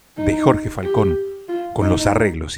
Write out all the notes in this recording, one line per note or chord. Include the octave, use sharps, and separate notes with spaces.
D#4
G4
F4
D#4